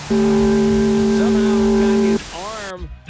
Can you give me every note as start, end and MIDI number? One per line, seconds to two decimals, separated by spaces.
0.10 2.16 57
0.10 2.16 67